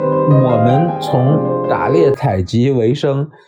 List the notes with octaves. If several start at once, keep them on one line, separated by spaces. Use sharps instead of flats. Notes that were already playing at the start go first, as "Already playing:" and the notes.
Already playing: D#3 G3 C4 B4 C5
C5
D#5
F5
G5
G#5
D5
C3 F3 G#3 D4 F4 C5
C5
C5
G#4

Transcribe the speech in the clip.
我们从打猎采集为生、